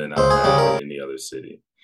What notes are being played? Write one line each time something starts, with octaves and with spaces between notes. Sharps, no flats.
C#2 C5
G#4
C#3 G3
A#4